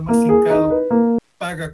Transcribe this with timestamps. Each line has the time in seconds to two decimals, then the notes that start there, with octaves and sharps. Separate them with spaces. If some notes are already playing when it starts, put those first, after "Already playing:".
0.09 A#3
0.29 G#4
0.50 D#4
0.70 B4
0.90 A#3